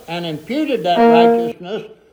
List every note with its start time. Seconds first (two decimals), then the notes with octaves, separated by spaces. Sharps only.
0.96 A#3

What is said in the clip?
and imputed that righteousness